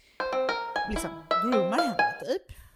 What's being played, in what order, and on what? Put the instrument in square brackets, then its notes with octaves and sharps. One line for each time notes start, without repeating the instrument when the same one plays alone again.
[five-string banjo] C5
C4
A#4
G#5
E4
E5
C4
F5
G#5